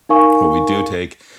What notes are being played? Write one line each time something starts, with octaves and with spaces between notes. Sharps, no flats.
D#4 A#4 F5 G#5 C#6